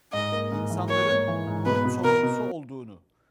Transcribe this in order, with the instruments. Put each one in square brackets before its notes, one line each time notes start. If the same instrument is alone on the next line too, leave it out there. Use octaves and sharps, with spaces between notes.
[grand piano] G#2 [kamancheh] D#5
[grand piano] A#3
G#2
E3
[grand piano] A#3 [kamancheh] C#5
[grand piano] G#2
E3
G#2
[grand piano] B2 [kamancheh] B4
[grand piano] B2
[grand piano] B2 [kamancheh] A#4
[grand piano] B2